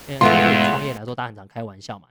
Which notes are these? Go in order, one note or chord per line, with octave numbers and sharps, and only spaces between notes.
E2 G#2 B2 A3 B3 F4 C6